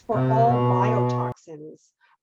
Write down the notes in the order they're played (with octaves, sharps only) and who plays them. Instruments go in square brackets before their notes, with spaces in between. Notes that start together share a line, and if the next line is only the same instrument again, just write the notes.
[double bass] C3
B2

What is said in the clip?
for all biotoxins